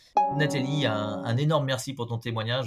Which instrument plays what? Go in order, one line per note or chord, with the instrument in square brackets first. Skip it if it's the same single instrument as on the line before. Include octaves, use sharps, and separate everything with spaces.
[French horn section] F#3 G3 C#4 [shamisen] G#5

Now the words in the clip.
Nathalie, un, un, énorme merci pour ton témoignage.